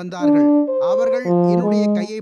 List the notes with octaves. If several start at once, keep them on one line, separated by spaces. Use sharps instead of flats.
D4
C5
F3
G#3